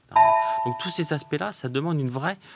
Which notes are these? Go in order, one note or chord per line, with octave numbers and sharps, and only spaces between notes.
E5 A5 B5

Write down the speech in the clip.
derrière. Donc, tous ces aspects-là, ça demande une vraie